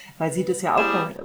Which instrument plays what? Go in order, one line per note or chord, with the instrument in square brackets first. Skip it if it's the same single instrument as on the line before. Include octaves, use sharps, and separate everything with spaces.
[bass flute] B4
[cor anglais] G3 [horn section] C4 G4 G#4 [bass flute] E4 [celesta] E7